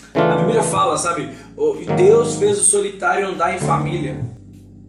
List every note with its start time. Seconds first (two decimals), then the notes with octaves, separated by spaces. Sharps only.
0.15 C#3 E3 A3 D4 F4
1.87 G#2 D#3 F#3 A#3
3.61 D2 D3 F#3 A3 C4